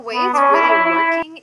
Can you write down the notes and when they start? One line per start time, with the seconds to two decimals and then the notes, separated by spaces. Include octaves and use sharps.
0.14 B3
0.34 D4
0.38 C#4
0.55 E4
0.70 E4
0.86 E4